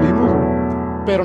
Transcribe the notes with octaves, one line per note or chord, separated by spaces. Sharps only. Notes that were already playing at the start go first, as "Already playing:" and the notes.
Already playing: E2 B2 F#3 A3 E4
E2 B2 F#3 A3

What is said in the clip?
vimos, güey. Pero